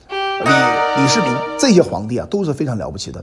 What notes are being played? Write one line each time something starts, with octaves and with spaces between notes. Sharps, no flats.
G4
D#4 A#4 D5 F#5 F#6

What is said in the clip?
李李世民这些皇帝啊，都是非常了不起的。